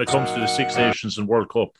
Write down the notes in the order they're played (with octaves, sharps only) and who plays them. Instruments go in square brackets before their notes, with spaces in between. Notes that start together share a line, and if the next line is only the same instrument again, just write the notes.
[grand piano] A#2 F#3 A#3 D#4 [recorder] F#5
[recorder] F#5
[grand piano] A#2 F#3 A#3 D#4 [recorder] F#5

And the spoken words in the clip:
it comes to the Six Nations and World Cup.